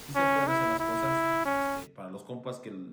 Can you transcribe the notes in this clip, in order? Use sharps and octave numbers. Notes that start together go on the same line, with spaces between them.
C#4
E4
E4
C#4